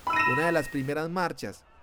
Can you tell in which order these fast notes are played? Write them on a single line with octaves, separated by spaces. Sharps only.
B5 E6 D#7 A#6 E7